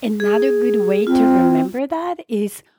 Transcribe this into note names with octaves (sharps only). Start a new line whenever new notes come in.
G#4
C4 F4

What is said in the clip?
Another good way to remember that is